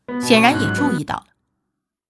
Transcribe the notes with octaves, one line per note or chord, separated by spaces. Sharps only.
B3
B2
C#4 C#6
G#2 F#6
F#3 F#6
B3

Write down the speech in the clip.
显然也注意到了。